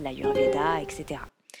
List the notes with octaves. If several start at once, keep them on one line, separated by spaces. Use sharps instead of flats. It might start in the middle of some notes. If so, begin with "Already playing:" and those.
G#4
C5
G4